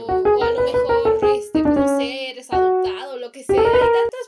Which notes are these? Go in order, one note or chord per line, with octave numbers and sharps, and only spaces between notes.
F#4
G#4
A#4
B4
B4
A#4
A4
G#4
D#4
D4
C#4
F#4
G4
A4
A#4
B4
A#4